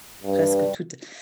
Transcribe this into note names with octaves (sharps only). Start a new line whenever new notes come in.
G2